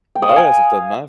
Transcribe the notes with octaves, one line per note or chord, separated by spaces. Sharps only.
G5
D#6
F5
G#5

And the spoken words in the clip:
Ben ouais, certainement.